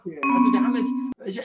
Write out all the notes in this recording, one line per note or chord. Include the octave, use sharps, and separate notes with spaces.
C#4
B3
C4